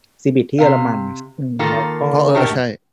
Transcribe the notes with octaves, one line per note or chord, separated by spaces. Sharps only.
C3 F5
D#3 A#3 F4 A4 A#5
D4 F#4 G4 A#4 D5 E5